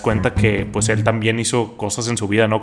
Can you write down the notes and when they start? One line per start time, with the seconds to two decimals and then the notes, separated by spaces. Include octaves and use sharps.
0.11 G#2
0.15 F#2
0.36 G#2
0.58 G#2
0.78 A2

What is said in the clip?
cuenta que pues él también hizo cosas en su vida, ¿no?